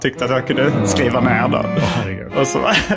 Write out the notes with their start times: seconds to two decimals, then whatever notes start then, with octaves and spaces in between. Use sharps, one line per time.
0.15 C3 E3
0.50 G2 B2 D3 E3 C#4 D#4
1.14 A2 F3 F#3 C4
1.61 F#3 G#3 D5
2.30 G#3 F4 G#4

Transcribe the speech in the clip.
tyckte att jag kunde skriva ner då. herregud. och, så,